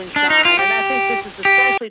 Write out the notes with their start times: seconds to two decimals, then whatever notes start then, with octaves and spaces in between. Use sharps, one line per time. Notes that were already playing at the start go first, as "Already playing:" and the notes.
0.16 D4
0.30 D#4
0.45 F4
0.59 G4
1.45 G4